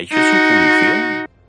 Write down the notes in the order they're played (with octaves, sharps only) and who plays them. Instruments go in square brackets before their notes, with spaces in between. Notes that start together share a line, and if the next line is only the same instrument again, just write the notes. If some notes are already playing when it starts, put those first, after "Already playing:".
[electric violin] D#4 F#4